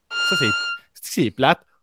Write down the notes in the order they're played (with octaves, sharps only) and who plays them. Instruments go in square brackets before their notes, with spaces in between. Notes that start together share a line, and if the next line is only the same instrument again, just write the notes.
[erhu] F6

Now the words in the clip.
ça, c'est c'est c'est plate?